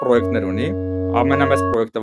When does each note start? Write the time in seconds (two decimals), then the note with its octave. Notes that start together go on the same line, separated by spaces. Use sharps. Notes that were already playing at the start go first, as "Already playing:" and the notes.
Already playing: C#5
0.12 F#2
1.32 C#5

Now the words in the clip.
պրոյեկտներ ունի։ Ամենամեծ պրոյեկտը,